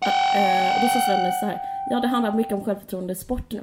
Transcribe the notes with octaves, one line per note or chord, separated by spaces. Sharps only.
F#5 G5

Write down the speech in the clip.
Uh, och då sa Sven så här, ja det handlar mycket om självförtroende i sporten